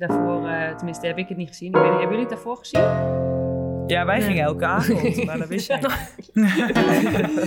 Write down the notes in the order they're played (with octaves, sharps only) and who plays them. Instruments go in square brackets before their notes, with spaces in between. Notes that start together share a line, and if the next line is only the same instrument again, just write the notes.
[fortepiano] A#1
D#3 F#3 F4 B4 C#5 F6
[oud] F2 C3 D#5
[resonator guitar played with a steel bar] E3 [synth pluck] D4 D5 [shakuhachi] F#4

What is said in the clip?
Daarvoor, uh, tenminste heb ik het niet gezien. Ik weet niet, hebben jullie het daarvoor gezien? Ja, wij gingen elke avond, maar dat wist jij